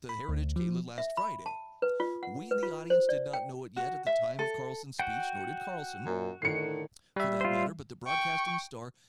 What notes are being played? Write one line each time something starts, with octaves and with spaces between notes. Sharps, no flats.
B5
D2
F3
E5
B5
A5
B4
F4
F#5
B4
F4
C5
D5
G5
F#4
E5
A4
F#4 F#5 G5
F#2 A#2
A2 D3 D#3 C7 C#7
G3 E5
F4 C5
G5 C#6